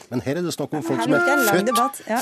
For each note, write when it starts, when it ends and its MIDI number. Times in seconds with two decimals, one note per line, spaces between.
0.81 1.06 64
1.13 1.69 65
1.13 1.53 77
1.71 1.89 80
1.71 1.85 86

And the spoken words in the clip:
Men her er det snakk om folk som er født, ja.